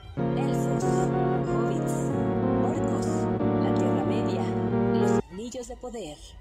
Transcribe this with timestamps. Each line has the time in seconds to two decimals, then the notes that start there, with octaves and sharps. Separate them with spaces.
0.17 C#3 F3 A#3
0.82 C#3 F3 A#3 F#4
1.14 F#4
1.47 C#3 F3 A#3 F4
1.78 D#4
2.10 A2 F#3 A#3 C#4
2.43 C4
2.75 A2 F#3 A#3 C#4
3.07 D#4
3.40 A2 F#3 A#3 D4
4.04 A2 F#3 A#3
4.68 A#2 G3 A#3
5.01 G#4